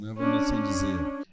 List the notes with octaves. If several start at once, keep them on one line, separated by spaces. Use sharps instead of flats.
C#4 D4
C#4 D4